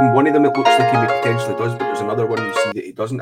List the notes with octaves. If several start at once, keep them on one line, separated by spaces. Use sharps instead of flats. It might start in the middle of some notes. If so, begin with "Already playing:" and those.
Already playing: C#4 F4 G#4 F5
C#6
A#3 F4 G#4 F5 A#5
F5 A#5
D#5 G#5
C#5 F5
C#5
A#3 F4 G#4
A#4 D#5
C#5 F5